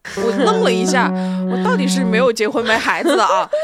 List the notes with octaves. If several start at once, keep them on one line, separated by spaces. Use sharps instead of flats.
G3
F#3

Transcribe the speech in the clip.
我愣了一下，我到底是没有结婚没孩子的啊？